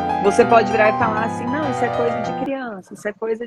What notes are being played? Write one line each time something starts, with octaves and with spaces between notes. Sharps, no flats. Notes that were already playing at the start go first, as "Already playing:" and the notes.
Already playing: F2 D3 G#3 B3 F5 G5
G#5
F5
B2 G3 B3 F5
G5
G5
C6
G#2 F3 B3 B5
G#5
B5
B2 B3 G5
F5
D5
D#5
F5
F3 B3 G5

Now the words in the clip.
Você pode virar e falar assim, não, isso é coisa de criança, isso é coisa